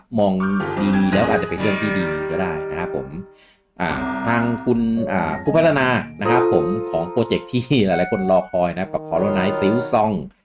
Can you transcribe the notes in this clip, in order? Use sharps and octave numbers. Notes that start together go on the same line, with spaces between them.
C#6 D6 F6 G6
G1 F4 G4
F2 C4
G5 G#6
B1 F#2 F3 F#6 A#6 D#7
G#4
D#3 G3
C2 D6
G#2 C#5 D5
F2 G#2 A5
A#6
F#2 B2 D#5 G#5
D7
D#1
F4 A4 C5 A#5 D#6
F#5
D#3
F#3 B3 F4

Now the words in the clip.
มองดีๆ แล้วอาจจะเป็นเรื่องที่ดีก็ได้นะครับผมอ่าทางคุณอ่าผู้พัฒนา นะครับผมของโปรเจกต์ที่หลายๆคนรอคอยนะครับกับ Hollow Knight s i l Song